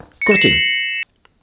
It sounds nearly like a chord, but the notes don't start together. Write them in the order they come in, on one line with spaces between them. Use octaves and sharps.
C#7 A#6 E7 C7 F#7